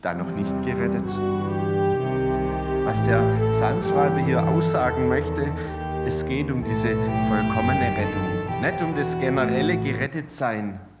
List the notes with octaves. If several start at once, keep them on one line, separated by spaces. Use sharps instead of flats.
E2 C3 E3 G3
G1 G2 E3 F#4
G4
C2 C3 D#3
G4
A1 A2 E3
A4
G1 G2 E3 G4
A4
E2 D#3
A4
D#2 D#3 G4
B1 A2 E3 A4
G4
G1 F#2 D#3
A4
E2 B2 G4
F#4
A1 A2 E3